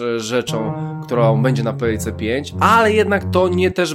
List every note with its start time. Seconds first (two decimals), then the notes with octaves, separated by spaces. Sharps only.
0.48 D#3
1.16 C#3
1.83 F2
2.52 F#2
3.19 F#2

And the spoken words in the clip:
e, rzeczą, którą będzie na PlayC 5, ale jednak to nie też